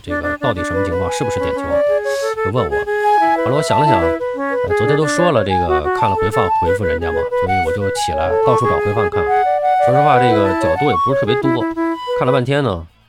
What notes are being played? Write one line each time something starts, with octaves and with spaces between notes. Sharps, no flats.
D4
D4
D4
D4
B4
B4
G#5
B4
C#4
C#4
D5
G#4
C#5
A4
A4
A4
G#4
G#4
G#5
E4
B4
E5
A5
E4
B4
B4
C#4
B4
G#4
D4
D4
C#5
C#5
G#5
F#4
F#4
A5
A4
A4
A5
B4
B4
G#4
B4
B4
F#5
B4
B4
G#5
C#5
A4
C#6
G#4
G#5
G#4
G#4
F#5
D5
F#5
D5
F#5
B4
E4
A5
C#5
F#5
C#6
C#5
G#4
E4
E4
E4
B5
B4
B4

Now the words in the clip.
这个到底什么情况？是不是点球？就问我。好了，我想了想，呃，昨天都说了这个看了回放回复人家嘛，所以我就起来到处找回放看。说实话，这个角度也不是特别多，看了半天呢，